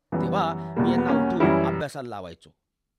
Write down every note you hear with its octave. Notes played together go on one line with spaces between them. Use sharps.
F#2 E3 G3 B3
E2 B2 G3 A#3
A#3
B3
A#3 C#4
F#2 E3 G3 C#4 E4